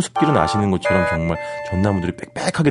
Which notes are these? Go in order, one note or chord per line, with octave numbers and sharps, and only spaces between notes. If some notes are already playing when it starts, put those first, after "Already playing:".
F4 A4 D5 G5
B4 D5 D#5 G#5 C7
A5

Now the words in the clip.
숲길은 아시는 것처럼 정말 전나무들이 빽빽하게